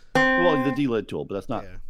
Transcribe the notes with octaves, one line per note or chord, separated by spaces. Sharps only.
C4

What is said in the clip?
Well the D-lid tool but that's not yeah.